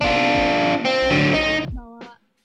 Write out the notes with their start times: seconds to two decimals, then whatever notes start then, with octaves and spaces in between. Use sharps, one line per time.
0.01 D4 F4
0.85 C4
1.10 D3 F#3
1.34 D#4